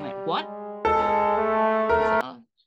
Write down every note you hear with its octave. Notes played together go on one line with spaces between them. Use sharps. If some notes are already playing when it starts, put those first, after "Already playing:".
Already playing: G3
G#3
G#3 A4
A3
A3 A#4